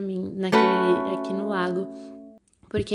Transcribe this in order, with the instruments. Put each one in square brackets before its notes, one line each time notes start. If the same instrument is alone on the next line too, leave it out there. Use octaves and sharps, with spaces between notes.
[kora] A3 C#4 F#4 B4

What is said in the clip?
mim naquele aqui no lago, porque